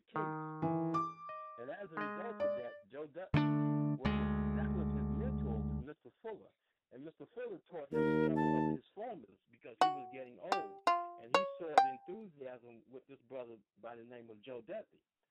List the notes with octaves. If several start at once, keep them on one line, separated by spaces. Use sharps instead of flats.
D#3
E3
D6
D#5
G#3 D#5
D5
D3 A3 A#3 D4
D2 G#3
D#2 A#4
A5
F#4
G4
F4
C#5
G5